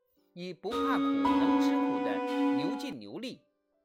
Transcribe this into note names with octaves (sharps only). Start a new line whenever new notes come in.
C#4 A#4 D#6
B3 D4 B5
C#4